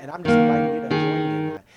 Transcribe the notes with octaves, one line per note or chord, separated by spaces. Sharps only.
D#3 A#3
D#3 G#4